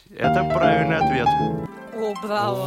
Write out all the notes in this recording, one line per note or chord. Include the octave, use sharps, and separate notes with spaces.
D#2 F5
E5
C#3 E3 A3 C#4 F5
D#2 G5
G#5
C#3 E3 A3 C#4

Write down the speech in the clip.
Это правильный ответ. О, браво.